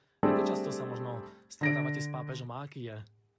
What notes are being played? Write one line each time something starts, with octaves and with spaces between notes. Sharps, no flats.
G3 A3 C4 D4 G#4 A4
D3 A#6 D7